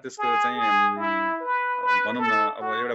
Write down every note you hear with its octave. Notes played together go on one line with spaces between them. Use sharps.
G#4
G#4
E4
B4
B4
A4
F#4